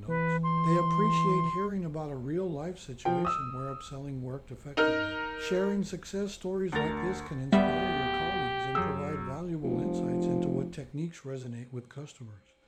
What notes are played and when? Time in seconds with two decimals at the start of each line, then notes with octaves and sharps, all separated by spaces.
0.08 E3 B4
0.43 C6
3.05 F3 G5
3.25 D#6 E6
4.77 D#4 A#4 F6
6.72 D2 D4 A#4 A6
7.53 D1 G3 B3 G4 E5
8.75 F#2 G#4 E6
9.63 F1 F3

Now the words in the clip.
notes. They appreciate hearing about a real life situation where upselling worked effectively. Sharing success stories like this can inspire your colleagues and provide valuable insights into what techniques resonate with customers.